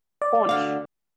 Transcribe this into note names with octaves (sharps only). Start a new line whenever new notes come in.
D5
D2 D3 F5